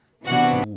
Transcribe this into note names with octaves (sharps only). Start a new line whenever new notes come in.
C3 E3 B3 D4 F#4 F#5